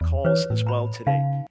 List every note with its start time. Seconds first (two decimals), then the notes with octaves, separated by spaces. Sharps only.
0.01 E2
0.25 E3 B4 C#5
0.50 A2
0.67 A#5 B5
1.07 C#3 D#4 F5